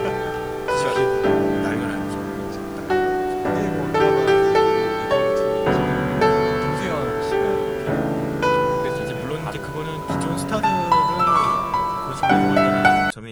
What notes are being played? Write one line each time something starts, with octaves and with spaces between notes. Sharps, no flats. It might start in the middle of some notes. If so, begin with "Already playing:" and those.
Already playing: B1 B2 G4 A4
B4
G4
A1 G2 D3 A3 D4 G4
F#4
A1 G2 E3 G3 D4
A4
G4
G4
A4
C#5
E1 D2 C#3 F#3 B3
A4
G4
C#2 C#3 E3 A3 D4
B4
G1 F#2 C#3
A5
B5
E6
D6
C#6
D6
B5
G5
A1 G2 D3 G3 F#5
E5
F#5